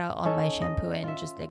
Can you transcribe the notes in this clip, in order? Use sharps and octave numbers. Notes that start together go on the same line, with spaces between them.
C#4 D#4 A4
D#5
F4 E5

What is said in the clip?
out on my shampoo and just like